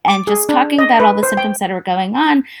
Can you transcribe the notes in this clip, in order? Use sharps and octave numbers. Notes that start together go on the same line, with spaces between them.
D6
G#4
D4
D#5
B4
C5
G5